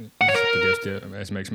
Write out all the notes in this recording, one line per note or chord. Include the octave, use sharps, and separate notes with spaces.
F#5
C#5
A#4